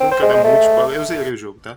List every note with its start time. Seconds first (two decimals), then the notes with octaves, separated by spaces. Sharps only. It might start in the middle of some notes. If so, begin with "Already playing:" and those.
0.01 C4
0.11 C5
0.22 G#3
0.33 G#3
0.44 A3